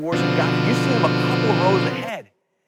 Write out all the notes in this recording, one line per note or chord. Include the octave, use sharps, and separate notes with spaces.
B2 D3 F3 C4